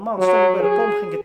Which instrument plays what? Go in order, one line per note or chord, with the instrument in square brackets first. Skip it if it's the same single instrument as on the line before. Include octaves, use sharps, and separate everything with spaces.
[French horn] F#3
G#4